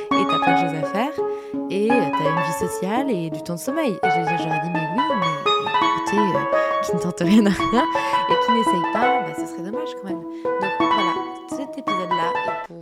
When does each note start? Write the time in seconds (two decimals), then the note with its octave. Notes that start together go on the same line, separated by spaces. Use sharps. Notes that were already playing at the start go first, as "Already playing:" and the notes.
Already playing: G#4
0.11 C#4 C#6
0.29 D#6
0.42 G#5
0.47 C#4 F#5
0.83 C#5
1.18 G#4
1.54 C#4
1.90 C#4 G#5
2.13 B5
2.25 C#5
2.37 A5
2.61 A4
2.97 D#4
3.32 D#4
3.67 C#5
4.03 A4 F#5
4.27 G#5
4.39 D#4
4.51 G#5
4.74 D#4 A5
4.98 B5
5.10 C#5
5.22 C#6
5.46 G#4 D#6
5.67 A5
5.74 B5
5.82 E4 C#6
6.07 A5
6.17 E4 B5
6.35 C#5
6.52 C#5 D#5
6.71 C#6
6.89 G#4
7.24 E4
7.60 E4 C#6
7.78 B5
7.95 C#5 A5
8.13 B5
8.31 B4 B5
8.48 B5
8.66 E4 B5
8.84 A5
8.95 E5
9.02 B4 F#5
9.38 E4
9.73 B4
10.09 E4
10.45 B4
10.63 A5
10.80 E4 C#6
10.91 B5
10.98 C#6
11.16 F#4
11.52 D#4
11.87 D#4 C#6
12.11 B5
12.22 B4
12.35 A5
12.48 E5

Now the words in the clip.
et tu as plein de choses à faire et tu as une vie sociale et du temps de sommeil. Et j'aurais dit, mais oui, mais écoutez, euh, qui ne tente rien à rien et qui n'essaye pas, bah, ce serait dommage quand même. Donc voilà, cet épisode-là est pour